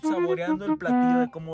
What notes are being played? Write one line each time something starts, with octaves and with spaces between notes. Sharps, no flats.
D#4
F4
F#4
D#4
D#4
B3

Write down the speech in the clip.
saboreando el platillo de cómo